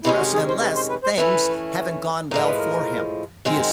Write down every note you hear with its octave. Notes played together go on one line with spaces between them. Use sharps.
C3 D#3 G#3 C#4 E4
F#4
G#4
C5
B4
C5
B4
C5
E3 A3 C#4 B4
A2 F3 G#3 A#4
B4
A#4
F#2 D#3 G#3 C4